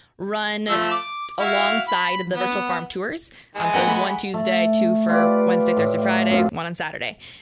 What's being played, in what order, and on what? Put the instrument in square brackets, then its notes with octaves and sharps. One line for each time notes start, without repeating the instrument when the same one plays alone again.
[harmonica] F3 A3 E6
D6
E4 F#4 F5
B5
B3
[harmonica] E3 G#3 [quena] G#5
[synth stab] A#3 C4 B4 [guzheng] F#5 G5 A#5
[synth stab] A3 B5 C#6
[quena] G#5
[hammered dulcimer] A3
F4 G4 B4 D5
A2
F#2 C4 F4